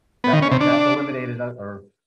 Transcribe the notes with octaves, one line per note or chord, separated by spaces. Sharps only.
B3
D#3
C#4
C3
D4